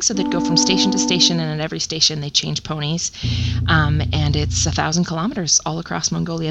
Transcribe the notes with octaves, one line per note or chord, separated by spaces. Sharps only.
B3 D4
B1 F2 A#2 B3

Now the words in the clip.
So they'd go from station to station, and at every station they change ponies. Um, and it's a thousand kilometers all across Mongolia.